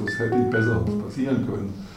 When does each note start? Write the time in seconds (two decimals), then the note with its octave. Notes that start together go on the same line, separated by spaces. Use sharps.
0.08 A6
0.32 F#4
0.54 F#6
0.74 F2
0.87 G#3